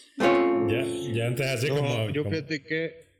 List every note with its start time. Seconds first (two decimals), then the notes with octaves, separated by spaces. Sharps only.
0.20 A3 C4 C#4 F4 C#5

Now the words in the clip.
Ya, ya antes así No, como. yo como- fíjate que.